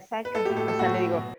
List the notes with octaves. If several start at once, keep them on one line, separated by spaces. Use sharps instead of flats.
B4
A4
A2 F#3 G4
A4
A4
A2 F#3 F#4
B2 F#3